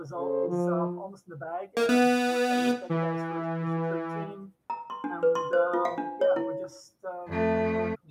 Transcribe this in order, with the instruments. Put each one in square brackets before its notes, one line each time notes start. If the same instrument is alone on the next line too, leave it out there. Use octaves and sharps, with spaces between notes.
[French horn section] C#3 A4 C5
F3
[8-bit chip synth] A#3
B3
[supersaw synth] E3
[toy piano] A#5
C6
D4
B4
C6
C5
F4
F5
D4
C#5
E4
[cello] F2 A3